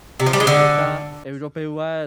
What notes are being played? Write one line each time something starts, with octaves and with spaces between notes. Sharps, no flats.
C3
F3
G3
G#3
D3